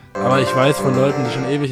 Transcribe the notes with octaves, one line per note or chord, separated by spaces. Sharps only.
G2 C5
C5
D4
D5
F3 C5
A#3
G2
C4
D3 A#4
F3 A#4
D5